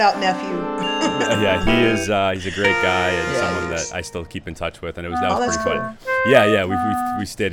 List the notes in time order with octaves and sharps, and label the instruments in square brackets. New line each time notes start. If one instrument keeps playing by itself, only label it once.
[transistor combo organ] C4 D4
[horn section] G#3 A4
[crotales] G#6 F7
G6
[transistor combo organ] G#3 F6 [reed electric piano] E4 G4 B4 [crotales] C#7 D#7
[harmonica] F3 F4 [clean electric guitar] A#4
[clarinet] B3
A3
C5
D#5
B3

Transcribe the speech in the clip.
out nephew. yeah, he is uh, he's a great guy and Yeah, someone that I still keep in touch with, and it was that was Oh, that's pretty funny. Yeah, yeah, we we we stayed